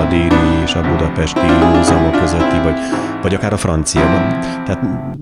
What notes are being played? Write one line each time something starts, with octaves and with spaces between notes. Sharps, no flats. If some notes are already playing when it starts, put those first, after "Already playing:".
Already playing: A1 G#2 E3 C4 E4
B3 D4
D2 C3 F3
C4 E4
D4 F4
E4 G#4
D4 F4
D2 C3 E3 E4 G#4
D4 F4
C4 E4
G#1 G#2 E3
E2 C3 F3 C4 E4